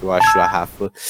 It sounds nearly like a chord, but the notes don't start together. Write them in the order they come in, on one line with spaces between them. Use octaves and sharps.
A5 G#6 E6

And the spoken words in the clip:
Eu acho a Rafa